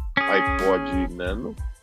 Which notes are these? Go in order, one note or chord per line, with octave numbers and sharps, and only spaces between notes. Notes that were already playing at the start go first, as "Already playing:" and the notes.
C#4 G#4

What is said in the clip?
iPod Nano.